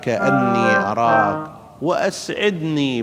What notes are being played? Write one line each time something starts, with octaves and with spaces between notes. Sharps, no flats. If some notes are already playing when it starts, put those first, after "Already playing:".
G3 F5
C5
D#3 C4